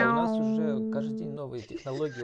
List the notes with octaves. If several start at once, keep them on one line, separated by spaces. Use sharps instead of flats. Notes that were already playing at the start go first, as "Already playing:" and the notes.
Already playing: A#3
A3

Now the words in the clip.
Когда... У нас уже каждый день новые технологии.